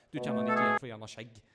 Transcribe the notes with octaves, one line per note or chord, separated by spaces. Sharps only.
B2 A3
A4
G#4